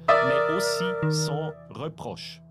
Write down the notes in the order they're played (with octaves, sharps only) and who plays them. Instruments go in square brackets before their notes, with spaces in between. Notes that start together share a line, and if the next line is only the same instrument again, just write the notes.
[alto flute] A#4 [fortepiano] D5 E5 D#6
[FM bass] D#3